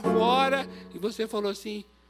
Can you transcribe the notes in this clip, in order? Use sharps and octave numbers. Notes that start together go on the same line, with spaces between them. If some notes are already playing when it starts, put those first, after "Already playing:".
F#2 A3 F4